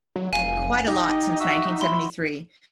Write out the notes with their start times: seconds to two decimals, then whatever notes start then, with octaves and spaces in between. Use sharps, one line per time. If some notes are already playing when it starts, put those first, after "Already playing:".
0.16 F#3
0.33 F1 F5 G#5
0.88 D#4 G4 D#5
1.40 F#4 E5 E6
1.81 E4 C6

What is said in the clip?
quite a lot since 1973